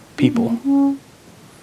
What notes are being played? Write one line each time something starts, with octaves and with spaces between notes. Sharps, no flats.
D4
A#3
A#3
C#4